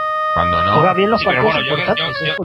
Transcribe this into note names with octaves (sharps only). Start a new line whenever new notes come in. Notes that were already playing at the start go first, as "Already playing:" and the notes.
Already playing: D#5
D#5
D5
D5
C#5